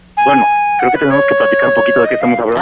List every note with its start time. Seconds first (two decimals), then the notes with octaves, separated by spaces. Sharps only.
0.17 G#5
0.79 F#5
0.94 B4
1.10 C#5
2.04 D#5
2.21 F5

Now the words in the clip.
bueno, creo que tenemos que platicar un poquito de qué estamos hablando.